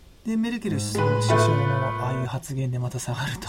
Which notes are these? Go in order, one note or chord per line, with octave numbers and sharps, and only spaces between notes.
G#2
A2 G#3 B4
A3 F4 B4
A#2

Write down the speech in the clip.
で、メルケル首相のああいう発言でまた下がると。